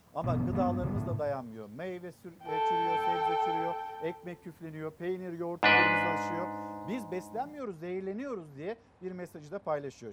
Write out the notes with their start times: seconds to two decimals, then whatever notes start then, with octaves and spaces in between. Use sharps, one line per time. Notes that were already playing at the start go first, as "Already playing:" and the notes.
0.24 A1 G2 B2
0.51 G1 G#3 B3
0.65 G2
0.81 D1 C#3 B3
0.96 A2
2.44 A4 G5
5.63 G#2 D4 B4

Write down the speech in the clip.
Ama gıdalarımız da dayanmıyor. Meyve e, çürüyor, sebze çürüyor, ekmek küfleniyor, peynir, yoğurt kırmızılaşıyor. Biz beslenmiyoruz, zehirleniyoruz diye bir mesajı da paylaşıyor.